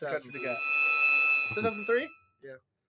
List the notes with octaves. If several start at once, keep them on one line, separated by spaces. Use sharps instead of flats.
E6 D#7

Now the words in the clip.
the country to get? 2003. Yeah.